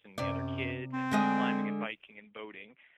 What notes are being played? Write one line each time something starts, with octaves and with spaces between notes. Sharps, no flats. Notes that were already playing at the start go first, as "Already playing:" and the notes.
F#2 C3 D5
C4
D3 G#3 D#5